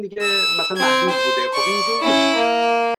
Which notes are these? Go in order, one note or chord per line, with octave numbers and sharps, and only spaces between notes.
E6
C4 G#6
C5
D5 C#6
C#4 E4
A#3